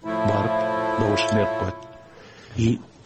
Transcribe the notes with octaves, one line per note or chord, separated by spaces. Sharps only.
A2 F3 A3 E4